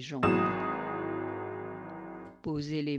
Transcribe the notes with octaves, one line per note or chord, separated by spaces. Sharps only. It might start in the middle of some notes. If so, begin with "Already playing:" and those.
G#1 E3 F#3 G#4 D#6 E7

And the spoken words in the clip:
jambes. Posez les